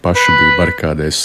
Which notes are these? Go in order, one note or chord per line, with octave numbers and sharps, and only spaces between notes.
B4